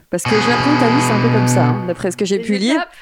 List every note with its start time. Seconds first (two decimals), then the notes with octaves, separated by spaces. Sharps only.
0.26 B2 G#4